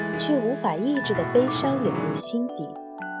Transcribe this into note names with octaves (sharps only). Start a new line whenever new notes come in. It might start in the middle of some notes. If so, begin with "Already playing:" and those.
Already playing: E3 G#3
E3 G#3
B2
A2
G#2
A2
C#3 E3
D#3 F#3
E3 G#3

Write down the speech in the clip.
却无法抑制的悲伤涌入心底，